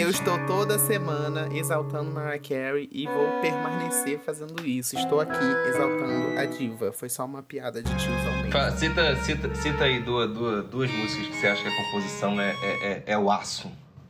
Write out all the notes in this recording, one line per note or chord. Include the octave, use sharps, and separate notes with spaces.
C#3 D4 D#4
B3 C#4
E3 C4 F#5
E3 A#4 B4 G5 E6 G#6
D#3 B3 C#7
B2 D#3 E3 G5 B6
C#2 C#3 F#3 C5 G#5
A#4
A4 A#4
D#4 D6
G#3 C#6
A#5
G#3
C#6